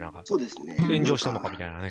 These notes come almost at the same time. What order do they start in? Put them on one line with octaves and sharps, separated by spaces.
D#3 E3 D4 A3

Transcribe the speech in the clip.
なんか、そうですね。炎上したのかみいたいなね。